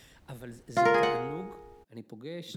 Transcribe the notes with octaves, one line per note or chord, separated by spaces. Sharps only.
F4
A#4
G#4
F#5